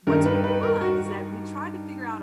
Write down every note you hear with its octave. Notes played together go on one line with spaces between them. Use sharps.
G2 D#3 G3 A#4
B4
B4
A#4
F#4